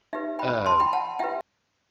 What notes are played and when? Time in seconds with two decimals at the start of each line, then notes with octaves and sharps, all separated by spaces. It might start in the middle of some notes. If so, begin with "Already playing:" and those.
0.13 D#4 G4 B4 E5
0.39 G5 B5
0.66 A5 C6
0.80 G5 B5
0.93 F#5 A5
1.19 E4 G4 B4 E5 G5